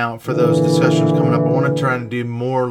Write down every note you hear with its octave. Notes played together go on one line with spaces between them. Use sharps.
A#2 D3 E3